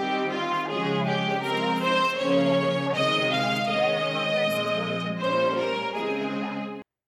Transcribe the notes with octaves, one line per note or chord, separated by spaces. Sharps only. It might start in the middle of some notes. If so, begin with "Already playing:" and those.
Already playing: D#3 G3 C4 G4
F4
C#3 F3 G#3 C#4 G#4
G4
F3 G#3 C4 A#4
C5
C#3 F3 A#3 C#4 C#5
C3 D#3 G#3 D#5
F5
D#3 G#3 C#4 D#5
A#2 F3 G#3 C4
A#2 G3 A#3 C#4 C5
A#4
C#3 G#3 C4 G#4